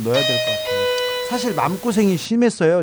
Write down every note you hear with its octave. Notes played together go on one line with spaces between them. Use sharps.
D#5
B4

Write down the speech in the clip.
넣어야 될것 같아요. 사실 마음고생이 심했어요.